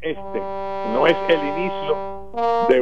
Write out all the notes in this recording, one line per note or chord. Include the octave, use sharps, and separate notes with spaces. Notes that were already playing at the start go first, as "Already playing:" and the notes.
G3
A#3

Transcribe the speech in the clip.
este. No es el inicio de